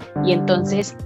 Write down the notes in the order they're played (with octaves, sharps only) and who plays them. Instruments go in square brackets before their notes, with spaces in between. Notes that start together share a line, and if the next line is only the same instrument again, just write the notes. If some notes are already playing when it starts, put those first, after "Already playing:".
[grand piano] D3 [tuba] G3